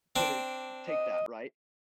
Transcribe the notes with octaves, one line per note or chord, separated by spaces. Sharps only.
C4 D4
D#5